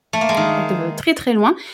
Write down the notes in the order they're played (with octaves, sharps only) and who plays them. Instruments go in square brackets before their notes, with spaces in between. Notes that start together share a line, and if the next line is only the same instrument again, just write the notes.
[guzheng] A3
A#3
G#3
D#3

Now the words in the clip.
de très très loin.